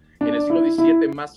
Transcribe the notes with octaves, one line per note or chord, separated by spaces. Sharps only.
D4
E4
E4